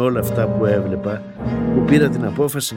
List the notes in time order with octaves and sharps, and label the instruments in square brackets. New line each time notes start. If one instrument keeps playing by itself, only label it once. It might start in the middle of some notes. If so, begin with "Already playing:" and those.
[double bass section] C2 F2 A#2 G3 G#3
C#2 B2 E3 G#3 A#3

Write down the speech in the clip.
όλα αυτά που έβλεπα, που πήρα την απόφαση